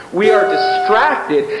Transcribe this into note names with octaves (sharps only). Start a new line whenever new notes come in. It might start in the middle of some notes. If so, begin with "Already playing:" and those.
G4 F#5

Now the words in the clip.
we are distracted